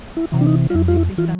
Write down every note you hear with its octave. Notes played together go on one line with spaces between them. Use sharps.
E4
C3 E3
D4
D#4
F4
F2 E4
F4
E4
E3 F4